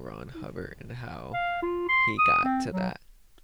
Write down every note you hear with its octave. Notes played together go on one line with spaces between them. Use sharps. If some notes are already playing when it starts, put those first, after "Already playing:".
F5
F4
C6
D#6
C4
F#3